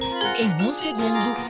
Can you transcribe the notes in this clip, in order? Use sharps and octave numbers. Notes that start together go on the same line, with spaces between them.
F4
B5
F#5 A#5
D4
G#4
F4
A#5 D6
B3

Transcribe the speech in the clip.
Em um segundo,